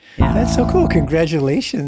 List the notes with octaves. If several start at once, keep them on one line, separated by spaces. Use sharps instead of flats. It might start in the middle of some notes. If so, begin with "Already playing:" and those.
A1 D#2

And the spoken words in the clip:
Yeah. That's so cool. Congratulations.